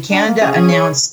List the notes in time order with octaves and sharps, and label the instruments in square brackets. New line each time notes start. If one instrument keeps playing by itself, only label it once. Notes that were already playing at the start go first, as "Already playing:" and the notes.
[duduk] D4
A#3
[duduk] C#4 [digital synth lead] G#4
[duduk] C#4 [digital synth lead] G#4
[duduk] C#5